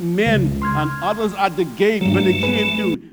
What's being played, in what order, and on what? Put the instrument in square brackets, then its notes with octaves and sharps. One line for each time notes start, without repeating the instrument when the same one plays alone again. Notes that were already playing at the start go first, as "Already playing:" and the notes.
[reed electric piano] C#2
C6 F6 G#6
[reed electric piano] G2 F#3 [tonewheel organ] A3
[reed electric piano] G#4 B4